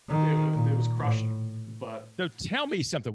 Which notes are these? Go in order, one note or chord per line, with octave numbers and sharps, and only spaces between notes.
D#3
A#2
A2